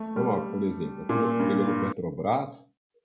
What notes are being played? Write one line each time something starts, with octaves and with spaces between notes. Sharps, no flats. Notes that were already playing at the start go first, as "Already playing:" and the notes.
Already playing: A3
G3
A#2
G2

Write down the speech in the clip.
Então, ó, por exemplo, aqui nós pegamos Petrobras,